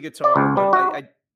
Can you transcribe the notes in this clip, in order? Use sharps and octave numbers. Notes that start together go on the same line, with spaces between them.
D5
C#2
G3
F#4